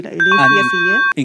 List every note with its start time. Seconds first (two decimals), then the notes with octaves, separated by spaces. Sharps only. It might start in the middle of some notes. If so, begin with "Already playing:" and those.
0.20 G6
0.32 C#6
0.43 G6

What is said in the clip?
لإلي سياسية in,